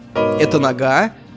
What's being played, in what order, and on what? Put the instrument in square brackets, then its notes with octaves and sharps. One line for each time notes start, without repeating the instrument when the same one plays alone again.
[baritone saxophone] G#2 [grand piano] B2 C#5 D6 [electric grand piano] A#4 D#5 B5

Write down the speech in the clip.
Эта нога